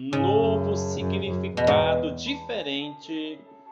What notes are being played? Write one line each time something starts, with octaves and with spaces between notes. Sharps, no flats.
G#2 C#3
F#2
F#2
F#2
E2 B2
G#2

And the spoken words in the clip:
novo significado diferente